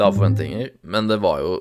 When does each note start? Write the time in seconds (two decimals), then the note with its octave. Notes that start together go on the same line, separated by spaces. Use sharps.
0.05 G3
0.16 G#2
0.27 C4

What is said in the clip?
lave forventninger, men det var jo